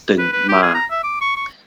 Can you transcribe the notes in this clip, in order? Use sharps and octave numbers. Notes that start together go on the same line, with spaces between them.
B4
B4
G4
G#4
A#5
E5
D6
C#6
C#6